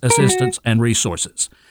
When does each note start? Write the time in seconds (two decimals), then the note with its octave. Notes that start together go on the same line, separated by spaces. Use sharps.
0.10 A#4
0.20 G3
0.29 F#4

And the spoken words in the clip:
assistance and resources.